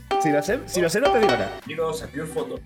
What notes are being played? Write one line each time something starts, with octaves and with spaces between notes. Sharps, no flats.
G4
G4
G4
F#4